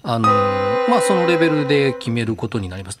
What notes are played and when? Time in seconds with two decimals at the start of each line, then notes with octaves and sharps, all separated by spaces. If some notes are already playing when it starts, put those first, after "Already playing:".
0.24 C4 B4 D#6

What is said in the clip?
あの、まあそのレベルで決めることになります。